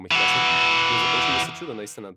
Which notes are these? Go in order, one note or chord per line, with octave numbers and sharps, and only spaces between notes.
E3 F#4